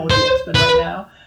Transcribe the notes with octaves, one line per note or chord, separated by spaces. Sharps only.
C5
B4